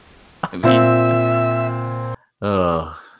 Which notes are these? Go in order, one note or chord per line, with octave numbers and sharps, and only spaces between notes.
A#2 C4 E5